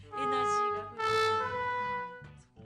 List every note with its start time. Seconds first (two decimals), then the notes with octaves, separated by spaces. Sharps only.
0.13 G#4
0.98 A4
1.40 B4